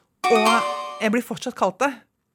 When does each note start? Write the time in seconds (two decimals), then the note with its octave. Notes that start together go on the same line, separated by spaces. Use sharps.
0.24 F#4 D6
0.35 D#6
0.45 D5 C6 D6